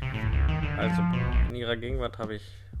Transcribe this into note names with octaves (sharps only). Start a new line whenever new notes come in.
C3
A2
C#2
D#3
D3
F3
B2
A#1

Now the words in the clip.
Also in ihrer Gegenwart habe ich